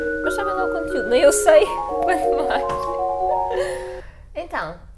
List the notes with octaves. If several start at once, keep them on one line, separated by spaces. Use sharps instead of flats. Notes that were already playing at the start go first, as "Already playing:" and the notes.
Already playing: D#4 A#4 C#5 F#6
F#4 C#5 F6
D#6
D#4 A#4 C#5 F6
F#4 C#5 F#6
F4 G#4 C5 F6
F4 C5 C#6
A#5
G#5
D#4 A#4 C#5 F#5
F5
F#5
F#4 A#4 C#5 F5
F#5
F#4 A#4 C#5 G#5
C6
C#6
F4 A#4 C#5 G#5
F#5
G#5
F#4 C#5 F#5
A#5
G#5
F#4 C5